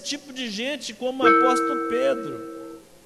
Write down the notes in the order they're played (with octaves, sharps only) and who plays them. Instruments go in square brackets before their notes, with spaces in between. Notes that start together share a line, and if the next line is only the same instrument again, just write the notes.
[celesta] E4 A#4 E6 G6 C#7